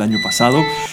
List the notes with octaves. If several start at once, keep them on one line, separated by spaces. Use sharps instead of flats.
B6
A4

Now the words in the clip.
año pasado,